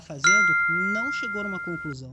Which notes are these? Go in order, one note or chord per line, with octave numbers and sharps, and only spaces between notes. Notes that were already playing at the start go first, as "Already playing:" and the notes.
F6 C7